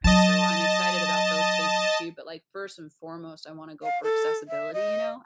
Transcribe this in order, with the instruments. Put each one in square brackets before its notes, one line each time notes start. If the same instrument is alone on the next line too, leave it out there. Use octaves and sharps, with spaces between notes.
[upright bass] F#3 [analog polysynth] D#5 A5
[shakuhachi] F5
A4
E5
D#5